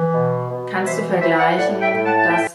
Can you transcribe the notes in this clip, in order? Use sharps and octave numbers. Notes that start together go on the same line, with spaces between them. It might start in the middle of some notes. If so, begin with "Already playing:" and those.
Already playing: E3
B2
B2
E3 C5 E5
E3 C5 E5
G5
D5 F#5
A2 D5 F#5
E5 G5
A2
F#5 A5
A5
A2 E5 G5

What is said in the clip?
kannst du vergleichen, dass